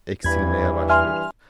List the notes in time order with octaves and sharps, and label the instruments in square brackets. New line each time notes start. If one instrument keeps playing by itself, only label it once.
[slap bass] E2 [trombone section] G2 E3 [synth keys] B5 G#6
[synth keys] E5 G#5 C6 [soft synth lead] F6